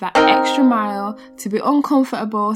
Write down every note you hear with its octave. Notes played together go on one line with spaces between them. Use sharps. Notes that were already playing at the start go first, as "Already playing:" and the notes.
C4 D#4 A#4 G5